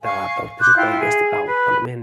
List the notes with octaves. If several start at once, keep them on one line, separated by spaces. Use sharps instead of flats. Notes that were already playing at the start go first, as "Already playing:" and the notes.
F5 G#5 C#6
C6 D6 F#6 G6
E4 F4 G5 C6
G#4
B4